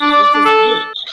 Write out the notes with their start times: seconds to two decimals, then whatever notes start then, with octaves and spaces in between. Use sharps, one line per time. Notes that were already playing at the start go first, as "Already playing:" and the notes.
0.01 D4
0.12 D5
0.23 D5
0.34 D4
0.45 A4